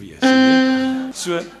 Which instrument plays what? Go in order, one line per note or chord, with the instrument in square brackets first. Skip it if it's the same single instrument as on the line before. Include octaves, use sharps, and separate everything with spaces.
[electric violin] C4